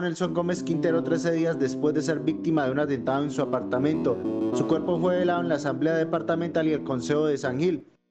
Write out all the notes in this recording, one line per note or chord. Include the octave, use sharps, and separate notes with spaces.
E2
F#2
F#2
C3
D3
C3
C3
E3
C3
B2
G2
G2
F#2
E2
F#2
E2
F#2
C3
C3
B2
G2
F#2
E2
F#2
A2
A2
B2
A2
G2
F#2
E2
F#2
G2
A2
C3
D3
E3
E3
F#3
E3
A2
G2
F#2
E2
E2
F#2